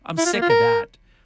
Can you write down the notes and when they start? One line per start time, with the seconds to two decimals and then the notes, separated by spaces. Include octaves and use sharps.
0.18 E4
0.26 F4
0.34 A#3
0.42 F4
0.50 A#4